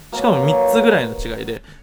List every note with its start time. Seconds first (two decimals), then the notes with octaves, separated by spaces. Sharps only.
0.12 B2 F#3 A#3
0.43 B2 F#3 A#3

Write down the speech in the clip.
しかも3つぐらいの違いで、